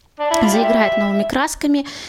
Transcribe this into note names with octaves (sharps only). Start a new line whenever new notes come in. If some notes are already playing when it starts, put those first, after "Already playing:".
D4
E4
F4
G4
E5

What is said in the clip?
заиграть новыми красками